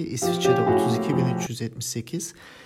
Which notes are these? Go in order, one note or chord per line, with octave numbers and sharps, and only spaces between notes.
F3 F4 G4
C#4 F4 G4
A2 F#4 G#4
A#3
F3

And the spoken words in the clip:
İsviçre'de 32.378,